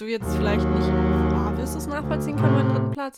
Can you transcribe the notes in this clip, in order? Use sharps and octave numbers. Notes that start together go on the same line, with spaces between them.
D#2 F#3
D2
A2 C3